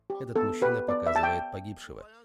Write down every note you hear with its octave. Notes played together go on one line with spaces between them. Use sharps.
G4
B3 A4
G4 B4
B3 D5
E5
G4 A5
G5